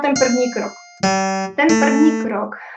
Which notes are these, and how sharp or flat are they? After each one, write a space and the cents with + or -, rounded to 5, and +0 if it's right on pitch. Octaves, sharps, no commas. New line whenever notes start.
F5 +15
G3 -35
A3 +20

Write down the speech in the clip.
ten první krok? Ten první krok